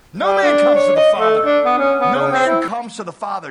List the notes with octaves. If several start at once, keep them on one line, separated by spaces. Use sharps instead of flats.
G3
D4
C#5
D#5
A3
D4
B3
C#4
B3
C#3
C4
E4